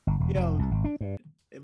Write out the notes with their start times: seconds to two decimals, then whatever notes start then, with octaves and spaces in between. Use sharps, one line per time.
0.07 G1
0.20 E1
0.35 F1
0.59 C2
0.71 G#1
0.84 D4
1.01 G2